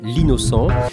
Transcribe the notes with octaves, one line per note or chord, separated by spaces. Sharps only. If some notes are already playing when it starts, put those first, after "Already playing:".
A2
B2
A#2
B2